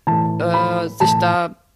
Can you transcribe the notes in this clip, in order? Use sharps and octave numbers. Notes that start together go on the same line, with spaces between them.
A2 E3 A5
B5
A2 E3 A5